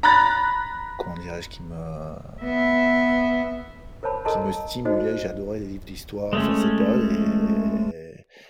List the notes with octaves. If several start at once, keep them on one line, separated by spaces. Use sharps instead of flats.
A#5 B5 F#6 A6
B3 E5
A#4 C5 C#5 A5 B5
A4 A#4 D#5 A5 A#5 C6
D#4 F#4 A4 C5 D#5
G#3 A3 C#4